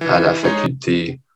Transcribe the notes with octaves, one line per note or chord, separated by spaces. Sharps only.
E3
G#3 D#4 G#4 C#5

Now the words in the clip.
à la faculté